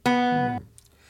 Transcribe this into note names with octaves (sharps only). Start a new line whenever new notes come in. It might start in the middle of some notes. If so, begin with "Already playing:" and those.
B3